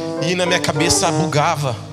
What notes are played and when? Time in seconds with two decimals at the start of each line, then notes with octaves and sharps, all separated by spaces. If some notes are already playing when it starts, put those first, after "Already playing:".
Already playing: E3
0.17 C5
0.46 D3 B4
0.75 D3 A#4
0.86 G#4
0.95 G4
1.05 D#3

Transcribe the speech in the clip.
e na minha cabeça bugava.